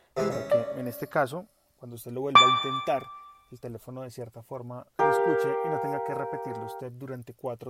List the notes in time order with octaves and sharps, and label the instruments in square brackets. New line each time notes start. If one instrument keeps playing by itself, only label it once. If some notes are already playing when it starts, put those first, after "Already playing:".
[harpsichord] C3 E3 G#3
C#4
[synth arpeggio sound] D5
[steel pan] D6
[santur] G4 A#4 F5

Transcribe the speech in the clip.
para que en este caso, cuando usted lo vuelva a intentar, el teléfono de cierta forma lo escuche y no tenga que repetirlo usted durante cuatro